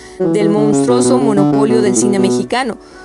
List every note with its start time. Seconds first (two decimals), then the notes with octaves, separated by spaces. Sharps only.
0.20 F#3
0.23 E3
0.40 E3
0.56 D3
0.72 C#3
0.88 B2
1.04 B2
1.20 C#3
1.36 D3
1.52 C#3
1.69 B2
1.85 B2
1.95 A2
2.01 B2
2.18 B2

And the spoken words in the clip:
del monstruoso monopolio del cine mexicano.